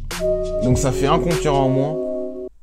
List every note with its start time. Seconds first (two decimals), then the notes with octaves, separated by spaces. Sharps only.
0.20 F#4 D#5
0.55 C#3
1.53 D2 C4 D#5